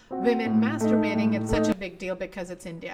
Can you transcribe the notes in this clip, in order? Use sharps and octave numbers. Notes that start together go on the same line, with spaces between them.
C4 F#4
A2
A3 D#4
A2
A3 D#4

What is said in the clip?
women masturbating. It's such a big deal because it's India.